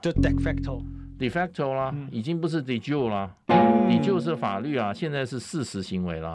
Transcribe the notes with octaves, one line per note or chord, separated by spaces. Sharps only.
F1 C#4
A#3 F4 B4 C#5 F5 G#5